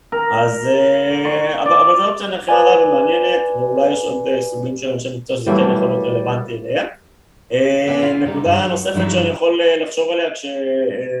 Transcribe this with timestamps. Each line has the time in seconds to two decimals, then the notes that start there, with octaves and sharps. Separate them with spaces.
0.12 A#4
1.25 C#6
1.66 D5
2.49 B4 D5 G#5
5.46 E3 F#3 G3 A3 A#3
7.86 A#2 D3 B3 A4 E5 G#5
8.02 E4 F4 E5 F5
8.26 C3 G3 D#4
8.45 G2 D#3 G#3
8.59 F#3
8.94 G2 C#3 F3 F#3 D#4 E4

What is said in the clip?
אז, אה, אבל, אבל זו אופציה נחמדה ומעניינת, ואולי יש עוד אה, סוגים של אנשי מקצוע שזה כן יכול להיות רלוונטי אליהם. נקודה נוספת שאני יכול לחשוב עליה